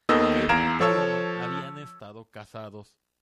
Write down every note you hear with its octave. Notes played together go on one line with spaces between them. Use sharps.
D#2 D#3 B3 A4 D#5 E6
E2 F5 A#5 G#6 D7 E7
F3 A4 C#5 E6